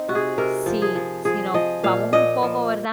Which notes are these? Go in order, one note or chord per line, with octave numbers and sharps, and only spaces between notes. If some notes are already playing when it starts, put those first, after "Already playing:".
Already playing: C4 D#4
C3 F#4
G#4
C3 A#4
F3
G#4
F3
F3 G#4
F3 D#5
A#2 F5
A#2 D#5
F3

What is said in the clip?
si, si nos vamos un poco, ¿verdad?